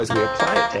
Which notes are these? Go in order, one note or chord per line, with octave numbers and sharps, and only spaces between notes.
A#3
C4
A#3
C4
A#3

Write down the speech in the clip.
as we apply it to